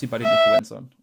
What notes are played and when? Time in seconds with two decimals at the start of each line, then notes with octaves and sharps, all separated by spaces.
0.22 E5